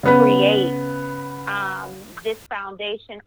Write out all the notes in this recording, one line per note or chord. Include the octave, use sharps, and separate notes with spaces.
C#3 B3 B4